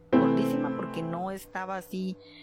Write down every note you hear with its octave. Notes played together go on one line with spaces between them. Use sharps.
C3 E3 A3 C4 E4